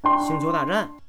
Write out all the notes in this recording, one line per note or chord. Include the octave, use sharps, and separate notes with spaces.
D4 G5 C6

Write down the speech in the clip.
《星球大战》。